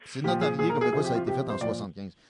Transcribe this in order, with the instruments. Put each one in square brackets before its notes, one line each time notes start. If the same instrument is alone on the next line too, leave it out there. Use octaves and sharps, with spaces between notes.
[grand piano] A#2 F3 G4
G#4
A#2 F3 G#4
A#4
G#4
C3 F3 G#4
G4
F4
C3 F3 G4
C5
A#2 F3 D5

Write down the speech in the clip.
C'est notarié comme de quoi ça a été fait en 75.